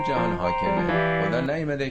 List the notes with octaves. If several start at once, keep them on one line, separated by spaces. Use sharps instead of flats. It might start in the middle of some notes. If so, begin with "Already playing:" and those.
Already playing: C5 G5 A#5
F3
C5 G5 A#5
G3
F3
E3 E4 G4 D5 F5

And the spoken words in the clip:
جهان حاکمه. خدا نیمده